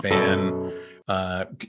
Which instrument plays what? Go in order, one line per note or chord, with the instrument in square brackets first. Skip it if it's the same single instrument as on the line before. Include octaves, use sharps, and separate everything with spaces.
[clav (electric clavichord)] F#2 B2 [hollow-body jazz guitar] A4